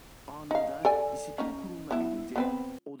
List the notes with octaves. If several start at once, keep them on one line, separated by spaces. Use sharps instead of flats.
D#4 F5
A4 D5 G#5
C#4 D#4
B3 E4
B3 C4 B4